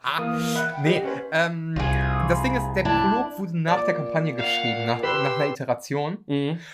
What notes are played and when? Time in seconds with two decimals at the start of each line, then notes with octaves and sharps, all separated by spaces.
0.18 E3 A#3 F5 D#6
0.56 E5 F#5 B5 F#6
0.72 G5
0.86 G4 D#5
1.03 C#4 B4 C5 F#5
1.76 C2 F4 G#4
2.85 D4 E4 A5
3.68 A#2 D5
4.38 F5 F#5
5.03 G4 B4 C6 E6